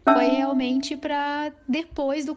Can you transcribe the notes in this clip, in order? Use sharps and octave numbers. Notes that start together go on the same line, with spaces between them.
C#4 D4 E5 A5 E6